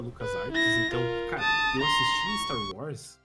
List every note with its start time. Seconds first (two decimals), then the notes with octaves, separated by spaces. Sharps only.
0.21 B4
0.52 E4 A#6
0.91 F4 A#4
1.39 A5 D#6
1.80 A#5 C6
2.29 C#6